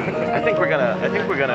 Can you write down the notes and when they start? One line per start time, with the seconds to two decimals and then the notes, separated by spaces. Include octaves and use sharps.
0.14 A#3 D#5
0.28 F5
0.36 D#4
0.43 D#5
0.57 D#3 C#5
0.80 F#3
1.01 A#3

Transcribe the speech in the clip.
I think we're gonna. I think we're gonna.